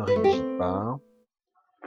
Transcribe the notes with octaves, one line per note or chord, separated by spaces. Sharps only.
B4
A3
G4
C4